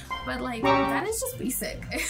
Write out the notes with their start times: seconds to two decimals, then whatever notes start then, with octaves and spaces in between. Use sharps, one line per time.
0.11 C6
0.63 C#4 G4 A#5 C#6 D6 E6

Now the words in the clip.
but like that is just basic.